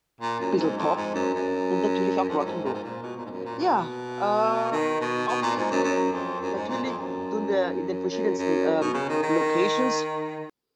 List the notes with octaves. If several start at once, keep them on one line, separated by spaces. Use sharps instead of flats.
A#2
F#2
G#2
F2
G#2
F#2
F#2
F2
F#2
G#2
A#2
G#2
A#2
B2
A#2
G#2
F#2
A#2
B2
D#3
B2
B2
A#2
G#2
F#2
F#2
F2
F#2
G#2
A#2
F2
F#2
F#2
F#2
B2
C#3
D#3
D#3